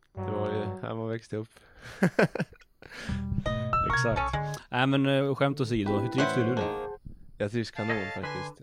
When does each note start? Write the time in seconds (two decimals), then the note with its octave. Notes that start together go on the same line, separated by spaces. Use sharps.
0.17 G2 F#3
3.09 E2 B2 G3
3.46 G#2 B2 A3 D#5
3.73 D#2 E6
3.90 C3 A#4 C#6 G#6
4.16 B1 C#4 A4
4.33 G#2 D3 G#3
5.37 D3
5.86 C4 D4 E4 G4 B4 G5 B5
6.18 A2 E3 C#4 B4 C5 E5 F#5
6.57 D#3 F#3 A#3 G#4 A5
7.76 F5 A5
7.90 A4 C#5 D#5
8.23 D3 B4 G#5 C6